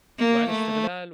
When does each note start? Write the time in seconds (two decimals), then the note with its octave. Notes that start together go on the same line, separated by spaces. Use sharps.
0.18 A#3
0.50 A3